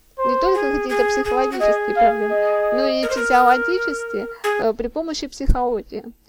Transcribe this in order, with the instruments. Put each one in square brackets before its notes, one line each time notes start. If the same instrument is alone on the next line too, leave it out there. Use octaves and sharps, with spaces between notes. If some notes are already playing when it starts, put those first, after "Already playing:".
[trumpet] C5
[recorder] G#4
G#4
G#4
F#4
[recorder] G#4 [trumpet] D#5
[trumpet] F5
D#5
[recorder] A#4
C5
A#4
G#4